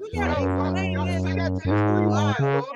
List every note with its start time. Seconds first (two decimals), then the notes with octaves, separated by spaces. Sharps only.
0.13 E2
0.37 F#2
1.65 F#2
1.71 G#2
2.39 C#3